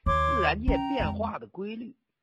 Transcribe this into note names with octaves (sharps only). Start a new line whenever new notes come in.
D#2 C#5 C6 D6
C#4 G5 A#5
F2 G#3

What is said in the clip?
自然界变化的规律。